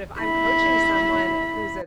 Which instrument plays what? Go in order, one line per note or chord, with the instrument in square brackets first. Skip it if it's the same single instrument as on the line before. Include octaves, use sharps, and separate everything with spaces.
[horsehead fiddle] E4 B5